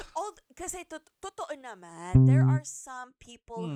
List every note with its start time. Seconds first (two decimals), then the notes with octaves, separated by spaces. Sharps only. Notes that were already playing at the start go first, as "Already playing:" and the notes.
2.15 C3